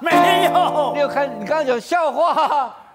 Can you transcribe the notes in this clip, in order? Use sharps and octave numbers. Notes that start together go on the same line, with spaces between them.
E2 D4 F4